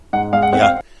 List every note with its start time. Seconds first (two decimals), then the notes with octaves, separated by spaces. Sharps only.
0.13 G#2 F#5
0.33 G#3 F5
0.43 F#5
0.53 C4 F#5
0.62 F5